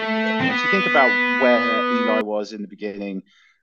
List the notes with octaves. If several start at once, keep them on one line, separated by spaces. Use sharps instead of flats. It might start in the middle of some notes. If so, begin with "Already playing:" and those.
Already playing: A3
C4
B3